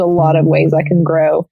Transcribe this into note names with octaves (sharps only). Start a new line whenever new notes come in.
D3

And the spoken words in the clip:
a lot of ways i can grow.